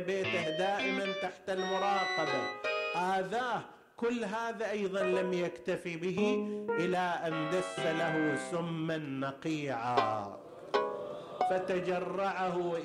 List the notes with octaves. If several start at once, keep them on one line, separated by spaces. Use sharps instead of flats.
A2
D#5
C4
D5
F#4 A#6
B6
G#4 C5 G#5
G#4 A#4 C5 D#5 D#7
D#5
B4
G#3
A#4
C#4 A#4 E5 G5
C3 G3 B4 F#5 G6
D4 F4 G4
G#3 C#4 B4
F#5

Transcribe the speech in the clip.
بيته دائما تحت المراقبة. آذاه كل هذا أيضا لم يكتفي به إلى أن دس له سما نقيعا. فتجرعه